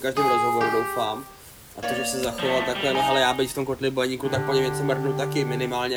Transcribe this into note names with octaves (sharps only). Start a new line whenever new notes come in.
G#4
G4
A#3 C#5 D5
F3 A3
G3
D#4 G#5
D3 G4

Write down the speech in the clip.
každém rozhovoru, doufám. A to, že se zachoval takhle, no hele, já být v tom kotli baníku, tak po něm něco mrdnu taky, minimálně